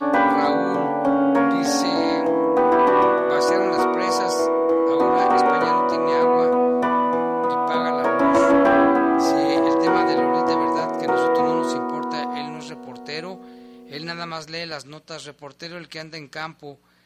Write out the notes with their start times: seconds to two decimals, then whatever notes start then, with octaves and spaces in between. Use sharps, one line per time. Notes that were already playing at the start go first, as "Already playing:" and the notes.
Already playing: D3 C#4 D4
0.13 A#3 G4 B4
0.44 D3
0.74 D3
1.05 C#4
1.35 A#3 A#4 C#5
1.65 D3
1.96 E3
2.26 E3
2.56 B3 G4 B4
2.72 E4 G4
2.87 B3 D4 F#4
3.02 D4 F#4
3.18 E3
3.48 E3
3.78 B3 F#4 A#4
4.09 B3
4.39 E3
4.69 E3
5.00 B3 D4 F#4
5.19 G4
5.30 B3 F#4 A#4
5.45 A#4 C#5
5.61 E3 B4 D5
5.91 E3
6.22 B3
6.52 B3
6.82 E3 B4 D5
7.13 E3
7.43 B3
7.74 B3
8.04 E3 A#4 C#5
8.19 C#4 E4
8.35 E3 C#4 E4
8.50 C#4 E4
8.65 B3 E4 G4
8.95 B3
9.26 E3
9.56 E3
9.86 B3 F#4 A#4
10.17 B3
10.47 E3
10.78 E3
11.08 B3 F#4 A#4
11.39 B3